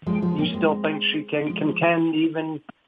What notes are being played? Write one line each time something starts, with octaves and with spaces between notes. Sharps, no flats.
F3 G#3
F3 G#3
A#3 C#4
G#3 C4
F3 G#3